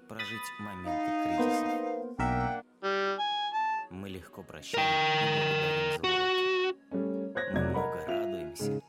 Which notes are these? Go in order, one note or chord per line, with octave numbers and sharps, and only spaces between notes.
B5 D#6 A6
D#4 F5
A#3 B3 C5
B1 A#3 D4 A#4 E5 F#5 G5
G3
G#5
A5
A#4 G5
F#4
G3 A3 C#4
C5 C#5 F#6 G#6 A#6
F1 C3 F#3 D5 G#6
A#4 D#5 F#5 B5
F4 E5 F7
G#2 C#3